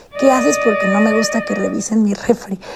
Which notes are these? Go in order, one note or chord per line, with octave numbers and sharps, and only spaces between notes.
D5 D#5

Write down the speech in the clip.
¿Qué haces? Porque no me gusta que revisen mi refri.